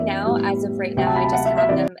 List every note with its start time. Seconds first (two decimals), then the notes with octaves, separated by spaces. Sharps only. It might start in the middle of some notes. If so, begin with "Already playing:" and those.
Already playing: F#2 E3 B3 D5 E5
0.25 A2 G3 B3
0.97 D2 C3 F#3 G5
1.07 A5
1.16 B5
1.24 A5
1.33 F#5
1.45 E5
1.57 E5
1.69 C3 E3 G3 C4 E4 D5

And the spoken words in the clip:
now, as of right now, I just have them